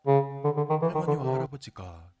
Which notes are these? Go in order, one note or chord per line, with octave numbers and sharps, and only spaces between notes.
C#3
D3
D3
D#3
E3
D#3
D3
C3